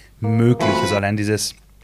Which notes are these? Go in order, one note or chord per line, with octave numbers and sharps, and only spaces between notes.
A#3
E3 A3 C4 F4 F#4 B4